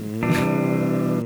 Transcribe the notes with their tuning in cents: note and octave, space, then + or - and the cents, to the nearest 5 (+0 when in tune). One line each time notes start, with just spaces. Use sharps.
E3 +0 G3 +0 D4 +25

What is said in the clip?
Hmm.